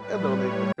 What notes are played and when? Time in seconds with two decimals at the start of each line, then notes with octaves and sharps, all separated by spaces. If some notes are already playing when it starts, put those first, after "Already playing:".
Already playing: A2 G3 B4
0.24 A2 G3 C#5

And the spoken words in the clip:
eu não lembro que